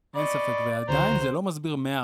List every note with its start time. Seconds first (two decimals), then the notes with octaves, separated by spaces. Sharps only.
0.16 D5 D#5 B5 C#6
0.89 C#2 D3 F#4 C5 A#5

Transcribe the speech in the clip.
אין ספק, ועדיין זה לא מסביר 100%